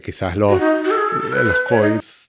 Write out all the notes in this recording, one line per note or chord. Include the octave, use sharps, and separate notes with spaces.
F#4
D#4
F#4
A4
G#4
A4
A4
B4
B4
C#5
D#4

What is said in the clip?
quizás los, eh, los coils